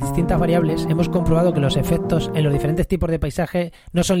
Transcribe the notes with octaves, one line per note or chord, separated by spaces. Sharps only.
C#3
A#3
G3
G3
E3
E3
A#3
E4
F4
F3
G3
G3
A#2
A#3
A#4
F4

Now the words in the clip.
distintas variables, hemos comprobado que los efectos en los diferentes tipos de paisaje no son